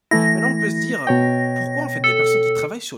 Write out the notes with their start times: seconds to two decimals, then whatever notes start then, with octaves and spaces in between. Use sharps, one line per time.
0.11 E3 A3 E4 A#6
1.07 B2 C#5 G5
2.04 A4